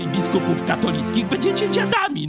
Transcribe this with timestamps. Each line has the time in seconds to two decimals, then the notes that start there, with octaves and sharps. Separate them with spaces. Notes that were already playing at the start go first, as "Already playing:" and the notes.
Already playing: A2 F3 C4 F4 A4
0.46 F2 F3 A3
1.08 C3 G3 F4